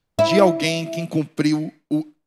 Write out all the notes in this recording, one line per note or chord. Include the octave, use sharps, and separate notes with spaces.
E4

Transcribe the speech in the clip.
de alguém que cumpriu o